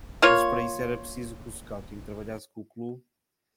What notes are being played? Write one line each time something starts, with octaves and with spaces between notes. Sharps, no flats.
A#3 F4 C#5